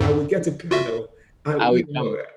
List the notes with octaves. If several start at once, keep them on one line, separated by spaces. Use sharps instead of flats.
F2 G#2
F4 F#4 E5